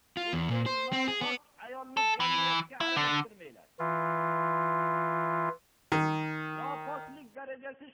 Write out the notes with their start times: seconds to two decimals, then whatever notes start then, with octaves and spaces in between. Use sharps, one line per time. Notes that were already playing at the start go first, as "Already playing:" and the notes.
0.17 F4
0.33 E2
0.51 A#2
0.66 C5
0.93 C4
1.08 G#4
1.21 B3
1.97 A4
2.20 E3
2.81 E4
2.96 D3
3.79 E3 F4
5.92 D#3